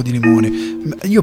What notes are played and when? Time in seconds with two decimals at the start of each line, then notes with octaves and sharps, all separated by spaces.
0.23 A#3 E4